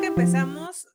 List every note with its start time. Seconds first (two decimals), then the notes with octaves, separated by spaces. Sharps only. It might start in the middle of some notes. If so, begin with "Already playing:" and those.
Already playing: E4 G4
0.17 F3